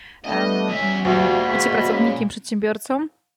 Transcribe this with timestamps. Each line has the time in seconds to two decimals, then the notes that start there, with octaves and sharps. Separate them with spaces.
0.24 A3 B3 D4 D#5
0.69 E2 C#4 E5
1.05 D2 A#2 G3
1.42 G#3 F#4 B5
1.77 C#3 F#3 G#3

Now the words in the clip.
mm, bycie pracownikiem, przedsiębiorcą